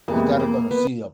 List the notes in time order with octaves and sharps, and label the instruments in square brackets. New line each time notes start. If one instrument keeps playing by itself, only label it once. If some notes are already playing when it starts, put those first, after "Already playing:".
[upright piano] F2 C3 E3 G#3 B3 [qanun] A#3
[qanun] A#3
B3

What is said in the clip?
está reconocido